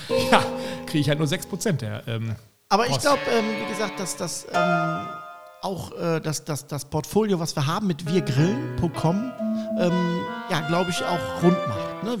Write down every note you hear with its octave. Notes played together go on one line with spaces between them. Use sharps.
E2 A#4 C5
D3 C#5
C5 D#5 F5 A5
G#3
B2 C#4 B4
E4 D#5 F5
A3
B4
A#3
F5
C4
D5
E3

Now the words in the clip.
ja, kriege ich halt nur 6% der. Ähm, Aber ich glaube, ähm, wie gesagt, dass das ähm, auch äh, das, das, das Portfolio, was wir haben mit wirgrillen.com, ähm, ja, glaube ich, auch rund macht. Ne?